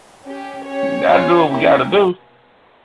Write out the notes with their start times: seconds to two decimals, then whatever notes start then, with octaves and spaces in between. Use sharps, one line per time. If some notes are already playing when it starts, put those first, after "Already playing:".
0.23 C#4 G4
0.65 C#4 G4 C#5
1.07 C#4 F4 G#4
1.50 A#3 C#4 E4 G4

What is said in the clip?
We gotta do what we gotta do.